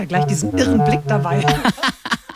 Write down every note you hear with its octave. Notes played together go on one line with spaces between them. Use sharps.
D3
C#3
G#2
F#2
F#2
D3
C#3
C#3
D3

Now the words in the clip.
er gleich diesen irren Blick dabei.